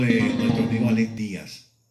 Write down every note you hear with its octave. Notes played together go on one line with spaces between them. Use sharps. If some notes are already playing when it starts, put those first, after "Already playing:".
B3
A#2
C4
A#3
A2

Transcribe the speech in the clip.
de nuestro amigo Alex Díaz.